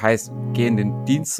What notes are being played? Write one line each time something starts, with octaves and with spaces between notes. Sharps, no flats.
B2 G#3 C#4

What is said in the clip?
heißt, geh in den Dienst